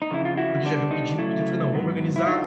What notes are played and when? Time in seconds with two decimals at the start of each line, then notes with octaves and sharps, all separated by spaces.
0.02 D#4
0.11 F2 C#3 E3 E4
0.25 F4
0.37 E4 F#4
0.64 D3 G3 B3 D4
0.91 D#4
1.18 C#3 F#3 A3 E4
1.72 G#2 D#3 F#3 B3
2.16 E4
2.26 D3 F#3 D#4 F4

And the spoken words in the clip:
Porque já vinham pedindo, pedindo, falei, não, vamos organizar.